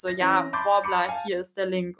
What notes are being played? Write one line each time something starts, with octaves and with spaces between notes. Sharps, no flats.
A#6
E3 C4 C#4
A5 B5 C6 D6 G6 A6
B5 D6 C#7
F5 G#5 A5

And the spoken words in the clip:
So, ja, Warbler, hier ist der Link.